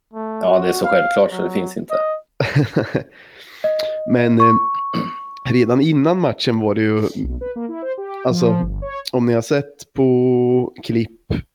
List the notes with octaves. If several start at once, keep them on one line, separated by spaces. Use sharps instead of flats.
A3
F#4
F5
F#3
D#5
D#5
C#6
B1
B4
A#3
E4
C5
G4
F3
F3
G1
C#5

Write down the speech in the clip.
Ja, det är så självklart så det finns inte. Men eh, redan innan matchen var det ju, alltså om ni har sett på klipp